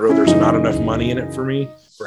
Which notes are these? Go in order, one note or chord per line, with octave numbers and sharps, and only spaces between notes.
C#4 E4
F#2 C#3 E3 D#4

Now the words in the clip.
road. There's not enough money in it for me for